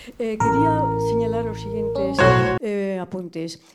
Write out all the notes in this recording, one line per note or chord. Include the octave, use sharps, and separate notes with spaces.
A1 A#4
C#4
B1 A2 F#4 C5 C#5